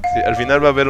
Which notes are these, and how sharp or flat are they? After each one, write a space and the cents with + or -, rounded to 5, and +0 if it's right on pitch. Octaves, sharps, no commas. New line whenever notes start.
F5 +35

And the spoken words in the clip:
que sí. Al final va a haber